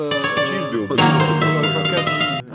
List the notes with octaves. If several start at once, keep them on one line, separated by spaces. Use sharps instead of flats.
D5
C#5
D5
D#3 F#3 A#3 C#5
C5
E5
F5
F5
D#5
E5
F5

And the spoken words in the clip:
Uh, čist bil, bil sem še bil ali pa Catwoman.